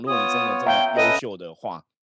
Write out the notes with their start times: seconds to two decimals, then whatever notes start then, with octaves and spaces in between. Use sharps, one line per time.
0.07 B3 F4 C#5 D#6
0.66 E5 F5 G5 A#5
0.96 C#4 A4 B4 D#5